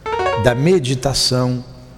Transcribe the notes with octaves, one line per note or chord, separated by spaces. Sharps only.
A4
A#4
F#4
C#5
A#4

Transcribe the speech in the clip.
da meditação,